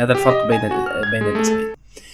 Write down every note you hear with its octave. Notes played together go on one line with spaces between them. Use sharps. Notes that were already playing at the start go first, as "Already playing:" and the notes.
G4
D#5
G#5
F#4
F6
G#6
G#3
A3
A4